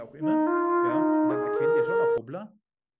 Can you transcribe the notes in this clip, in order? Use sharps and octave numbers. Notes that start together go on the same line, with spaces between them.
D#4
F4
D#4
G#4
A#4
A#4